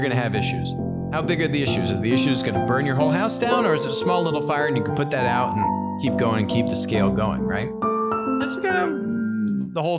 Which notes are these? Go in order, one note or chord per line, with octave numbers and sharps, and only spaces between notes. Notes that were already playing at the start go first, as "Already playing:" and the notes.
Already playing: C3 G5
F1 G5
F1
F1
A#1
C4
A#1 G5
C4 D5
A3 A#4
C5
A#4
A#4
A3
A#4
D3 A4
A4
A#4
D3
G5
G1 A5
A#5
A5
A5
G1 A#5
G1
G1
C2
A3
A3 D6
E6
C4
F6
G3 G6